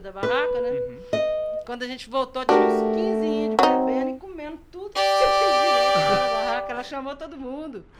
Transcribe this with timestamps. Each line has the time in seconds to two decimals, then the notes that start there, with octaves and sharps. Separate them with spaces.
0.23 B4
1.13 D#5
2.49 A3 D4 F#4 G4 A#4
3.59 F#3 C4 D#4
4.95 G4 D5